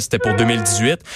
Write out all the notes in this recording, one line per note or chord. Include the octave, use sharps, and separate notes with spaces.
B4
F#4
A#4
F4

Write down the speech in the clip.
c'était pour 2018.